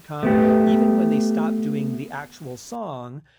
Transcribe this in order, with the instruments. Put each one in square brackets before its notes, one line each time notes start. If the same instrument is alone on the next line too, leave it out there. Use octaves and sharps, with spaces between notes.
[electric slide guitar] A3 B3 G4